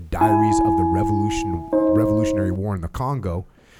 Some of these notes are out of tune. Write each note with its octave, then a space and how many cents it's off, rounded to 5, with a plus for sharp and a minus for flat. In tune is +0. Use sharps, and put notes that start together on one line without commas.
E4 +0 G#5 +15
D#4 +35 C5 +30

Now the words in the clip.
diaries of the revolution, Revolutionary War in the Congo.